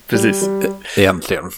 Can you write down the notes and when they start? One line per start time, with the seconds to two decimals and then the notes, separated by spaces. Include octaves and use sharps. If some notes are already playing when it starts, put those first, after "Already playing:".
0.14 G3
0.41 G3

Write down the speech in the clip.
Precis. egentligen?